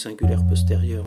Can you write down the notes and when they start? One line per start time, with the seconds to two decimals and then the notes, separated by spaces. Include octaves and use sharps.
0.23 F2